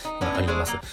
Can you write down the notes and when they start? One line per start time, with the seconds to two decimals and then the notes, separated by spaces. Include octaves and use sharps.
0.05 D#4
0.21 A2 B3 C#4 D4
0.35 C4
0.47 G#3 A3 D4 G#4 C5
0.66 F#3 A#3